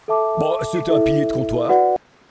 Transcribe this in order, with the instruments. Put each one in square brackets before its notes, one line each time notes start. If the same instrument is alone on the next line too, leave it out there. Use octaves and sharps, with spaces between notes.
[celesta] A4 E5 A5 D6
E4 A4 E5
F#4 B4 D5 F#5